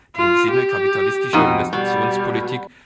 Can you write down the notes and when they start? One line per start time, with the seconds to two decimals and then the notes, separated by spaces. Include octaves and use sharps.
0.16 F4
0.51 G4
1.33 F2 B2 D#4
1.73 B2 G3